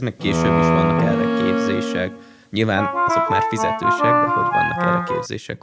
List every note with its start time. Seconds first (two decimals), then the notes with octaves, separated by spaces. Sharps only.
0.24 E2
1.04 A#3 C#4
2.77 C#4
2.94 F4
3.09 E4
3.29 A4
3.57 A3
3.82 F4
3.99 D4
4.27 F4
4.52 G#5
4.74 F3
5.08 B4